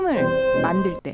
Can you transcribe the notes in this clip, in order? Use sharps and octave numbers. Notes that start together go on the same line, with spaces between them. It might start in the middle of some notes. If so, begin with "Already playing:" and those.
E2 B2 G3 C4 C5
E2 B2 G#3 C#4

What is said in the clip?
이름을 만들 때,